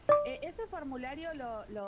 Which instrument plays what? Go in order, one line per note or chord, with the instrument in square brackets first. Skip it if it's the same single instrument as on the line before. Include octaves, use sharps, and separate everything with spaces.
[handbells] D5 D6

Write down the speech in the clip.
Eh, ¿Ese formulario lo,